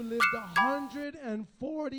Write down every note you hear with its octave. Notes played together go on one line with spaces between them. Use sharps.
D6 F6 F#6 C7 C#7 E7
G5 B5 D6 G#6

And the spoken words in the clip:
lived a 140